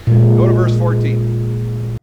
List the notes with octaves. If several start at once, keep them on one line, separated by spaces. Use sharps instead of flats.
A#2 G#3